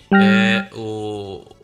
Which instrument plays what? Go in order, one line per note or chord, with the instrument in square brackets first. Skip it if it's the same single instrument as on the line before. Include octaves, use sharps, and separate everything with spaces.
[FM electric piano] G3 G5 F6 A#6